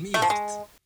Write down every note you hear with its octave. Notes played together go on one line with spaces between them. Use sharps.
A3
F3
G#3